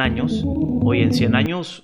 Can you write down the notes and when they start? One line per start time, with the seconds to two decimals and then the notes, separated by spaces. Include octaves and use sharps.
0.05 E2 A3
0.18 B3
0.24 D#3
0.31 A3
0.43 E2 C#4
0.55 D#4
0.62 D#3
0.69 B3
0.81 G#2 B3
0.91 C#4
1.00 D#3 B3
1.11 B3
1.19 G#2 A3